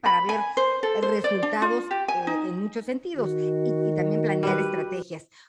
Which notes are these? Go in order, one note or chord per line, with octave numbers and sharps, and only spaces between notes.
B5
G#5
C5
A4
C5
D5
D4
F4
G4
G#5
D#4
D#3 F#4
G3 B4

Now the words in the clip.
para ver resultados eh, en muchos sentidos y, también planear estrategias.